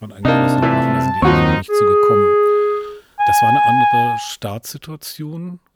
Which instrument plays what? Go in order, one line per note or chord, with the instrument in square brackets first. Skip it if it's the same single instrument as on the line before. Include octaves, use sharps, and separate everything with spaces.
[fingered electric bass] C3 [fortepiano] A#3 D#4 [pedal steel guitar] D4 [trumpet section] A5
[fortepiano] A#2 E3 [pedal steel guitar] A3 E5
[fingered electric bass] D#2 [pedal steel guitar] D#3 C4 [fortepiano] F3 F#4 C#5 [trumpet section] D#4
[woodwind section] G#4
[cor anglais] G#5